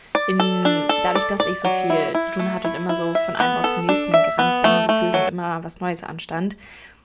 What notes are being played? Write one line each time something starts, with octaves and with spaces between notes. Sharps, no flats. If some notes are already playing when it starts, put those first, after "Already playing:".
D5
A4
D4
A4
D5
D5
F#3
E4
E4
A3
E4
E4
E5
B3
A4
D4
E5
B3
A3
A3
F#3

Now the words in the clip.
in, dadurch, dass ich so viel zu tun hatte und immer so von einem Ort zum nächsten gerannt bin, gefühlt und immer was Neues anstand.